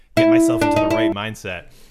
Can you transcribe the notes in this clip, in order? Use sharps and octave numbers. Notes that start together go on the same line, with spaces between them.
E4
D4
D#4
E4